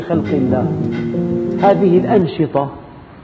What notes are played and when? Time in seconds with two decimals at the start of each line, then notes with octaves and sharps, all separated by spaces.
0.13 G#2
0.29 F#3
0.47 G#2
0.63 D#3
0.80 A#2
0.97 A#2
1.14 F3
1.30 A#2
1.47 G3
1.64 B3
1.81 G3
1.97 B2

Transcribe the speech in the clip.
خلق الله هذه الأنشطة